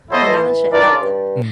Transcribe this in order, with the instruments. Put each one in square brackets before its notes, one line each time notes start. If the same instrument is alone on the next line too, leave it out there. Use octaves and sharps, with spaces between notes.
[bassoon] F#3 [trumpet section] E4 A4 C5 D#5
[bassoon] E3
[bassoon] E3 [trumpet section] D4 F4 A#4 D5
[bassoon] D#3
C#3
G2